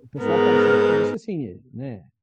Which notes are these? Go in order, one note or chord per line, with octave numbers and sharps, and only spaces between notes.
G#2 B3 A#4